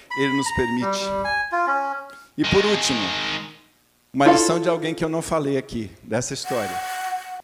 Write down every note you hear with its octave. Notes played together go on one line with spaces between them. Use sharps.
B5
A#5
G3
G3
G#5
F4
C#4
D#3 G#3
E4 F4 A4 C#5 F5
F#5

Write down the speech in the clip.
Ele nos permite. E por último, uma lição de alguém que eu não falei aqui, dessa história.